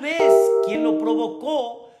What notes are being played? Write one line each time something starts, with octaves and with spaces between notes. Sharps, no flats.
G4 A#4 E5
D#4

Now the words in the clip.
vez quien lo provocó